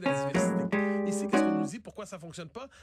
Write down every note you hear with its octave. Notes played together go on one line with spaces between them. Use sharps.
C#3 C#4
F2 A2 F#3 G#3 A#3
G3 G#3
G#3 C#4 D#4 F#4 C#5 D5